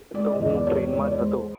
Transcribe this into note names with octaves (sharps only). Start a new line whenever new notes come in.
G#3 D5
D#5
E2
D5
E2 C#5
G#3 C#5
D5
C#5
G#3 C5